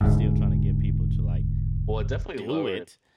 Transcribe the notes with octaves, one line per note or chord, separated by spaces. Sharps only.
E1 D2 G#2